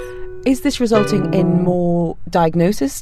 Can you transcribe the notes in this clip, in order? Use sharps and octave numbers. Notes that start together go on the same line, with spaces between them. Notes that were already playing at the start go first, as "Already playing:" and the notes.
Already playing: F#4 B4
C#3 G4 B4 D5
D3
E3
E3
F3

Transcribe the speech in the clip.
Is this resulting in more diagnosis?